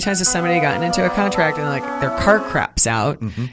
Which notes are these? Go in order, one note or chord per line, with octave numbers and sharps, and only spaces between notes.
F#5
B3
F5
A#3
D5
B3
A4
C#4
E4
C4
G#4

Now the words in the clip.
times has somebody gotten into a contract and like their car craps out mm-hmm.